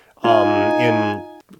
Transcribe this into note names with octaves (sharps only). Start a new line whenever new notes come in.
D#4 F4 G#5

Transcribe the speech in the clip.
um in